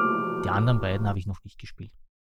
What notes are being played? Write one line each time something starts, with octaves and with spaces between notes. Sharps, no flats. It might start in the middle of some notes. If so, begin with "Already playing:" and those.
Already playing: D6 F6